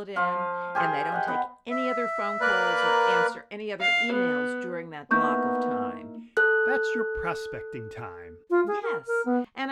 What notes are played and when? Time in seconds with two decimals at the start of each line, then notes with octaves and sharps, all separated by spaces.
0.16 F3 F5
0.75 G4 G#4 A#4 C5
1.12 D#5 F#5 G5
1.27 B3 B4 D#5
1.71 E5
2.41 A#3 A#4 B4 D5 B5 F#6
3.81 F5
4.12 B3
5.11 A#3 B3 D#4 E4 C#6 G6
6.37 A4 F#6
8.50 F4
8.67 G#4
8.82 A#4
9.07 A#4
9.25 B3